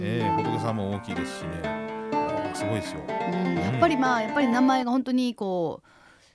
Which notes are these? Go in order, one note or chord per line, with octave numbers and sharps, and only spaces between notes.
F#2 A4
A4
F#2 G4
A#2
A#2
A#3
G3 C4
D#3
A2 A3
A2
F#3 D4
D#4
F#3
F#4
F#4
F#2 D#4
F#2
G3 A3
A#3
G3 A#3
C4
D#3 A#3
A#3
D#3
A3
A#2 A3
A#3
A3 D4
C4
G3 D4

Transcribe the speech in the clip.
ええ仏さんも大きいですしね。もうすごいですよ。うん、やっぱりまあやっぱり名前が本当にこう